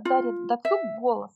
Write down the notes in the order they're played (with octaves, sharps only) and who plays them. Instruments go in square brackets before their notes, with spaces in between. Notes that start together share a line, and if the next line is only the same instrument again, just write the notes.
[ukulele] F4
E5